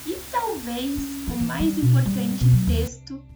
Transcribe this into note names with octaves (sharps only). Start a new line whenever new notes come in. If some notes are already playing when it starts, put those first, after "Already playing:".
C#4
E3
E3
G3
B2
G3
B2
F#3
D#2